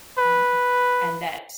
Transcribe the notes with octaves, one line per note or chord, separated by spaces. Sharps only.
B4